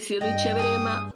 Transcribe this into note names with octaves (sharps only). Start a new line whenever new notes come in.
G2 D#5 G5
G#4 G#5 D#6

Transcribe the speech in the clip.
di ricevere, ma